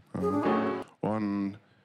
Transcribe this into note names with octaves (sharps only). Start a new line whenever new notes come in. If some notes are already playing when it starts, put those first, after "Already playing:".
G#4
D4
A2 F#3 A3 C#4 F#4 G#4